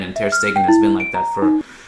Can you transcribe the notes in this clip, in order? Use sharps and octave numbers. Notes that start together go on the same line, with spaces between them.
E5
F6
G5
E4
D7
A#5
D#4